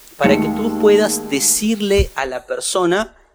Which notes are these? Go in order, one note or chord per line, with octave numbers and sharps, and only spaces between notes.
D#2 G#3 A3 C#7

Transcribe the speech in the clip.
Para que tú puedas decirle a la persona,